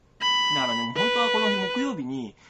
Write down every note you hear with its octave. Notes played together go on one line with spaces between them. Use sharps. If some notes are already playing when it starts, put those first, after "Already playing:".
B5
B4